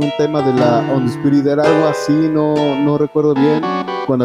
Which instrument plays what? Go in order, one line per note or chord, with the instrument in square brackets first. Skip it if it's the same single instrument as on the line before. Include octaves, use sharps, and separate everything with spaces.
[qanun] A#4 E5
[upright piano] G4
[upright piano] D3 E3 [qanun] F#4 A#5
[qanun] G4 C5 D#5 [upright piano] G#4 B4 D5
[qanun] A4 A#4 E5
[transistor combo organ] A#3 B3 A4 G#5
F#3 C#4 D4 F#4
F#4 G4 B4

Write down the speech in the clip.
un tema de la On era algo así, no, no recuerdo bien. Cuando